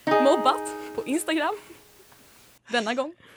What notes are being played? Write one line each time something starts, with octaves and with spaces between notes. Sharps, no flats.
D#4 G#4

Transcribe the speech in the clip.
mobbat på Instagram? Denna gång?